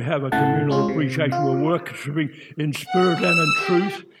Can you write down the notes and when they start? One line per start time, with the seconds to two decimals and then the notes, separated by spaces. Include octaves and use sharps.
0.32 A2 C#3 A3 F#5 A5
0.69 G#3 C#4 F4
0.88 C3
1.32 F4
2.88 F#5
3.22 E6
3.62 G4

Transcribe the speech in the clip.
have a communal appreciation. We're worshiping in spirit and in truth.